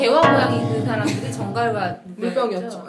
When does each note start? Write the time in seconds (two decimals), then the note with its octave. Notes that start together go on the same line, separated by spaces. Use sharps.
0.23 G2 B2 F#3 A#3 C#4
0.33 A2
0.42 A#2
0.53 C3
0.63 C#3